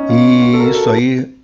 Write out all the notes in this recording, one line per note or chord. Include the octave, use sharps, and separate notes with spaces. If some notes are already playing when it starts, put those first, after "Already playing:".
Already playing: C#4 D#4
F4
F#4
A4
A#4
A4
A4